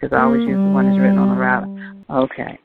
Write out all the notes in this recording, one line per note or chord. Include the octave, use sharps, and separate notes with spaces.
A#3
G3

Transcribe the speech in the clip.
because I always use the one that's written on the router. Okay,